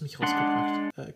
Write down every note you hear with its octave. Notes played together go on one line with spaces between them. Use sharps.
G#3 D4 F#5 C6